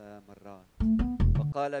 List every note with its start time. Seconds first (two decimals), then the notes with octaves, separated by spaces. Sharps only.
0.80 A3
0.99 B3
1.20 E1
1.35 D3